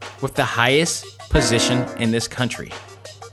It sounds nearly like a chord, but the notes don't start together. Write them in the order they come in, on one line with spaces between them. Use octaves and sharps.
D#4 F4 B3 E5 C#4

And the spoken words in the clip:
with the highest position in this country.